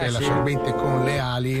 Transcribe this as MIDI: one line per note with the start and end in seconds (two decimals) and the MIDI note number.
0.22 0.44 50
0.22 0.44 54
0.22 0.44 61
0.53 1.18 38
0.53 1.18 46
0.53 1.18 49
0.53 1.18 65
0.53 1.18 69
0.53 1.18 72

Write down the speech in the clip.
Eh, è sì. l'assorbente con le ali,